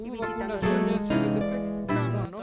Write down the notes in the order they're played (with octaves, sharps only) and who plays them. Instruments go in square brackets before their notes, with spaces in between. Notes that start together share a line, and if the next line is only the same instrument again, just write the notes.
[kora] F4 A4
[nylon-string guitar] F#3 A3 [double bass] G#3 [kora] G#4 A4 D5
[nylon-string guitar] C3 C#4 D#4 [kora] E3 F5
[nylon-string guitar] D5
[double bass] A#2 [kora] G3 E4 E5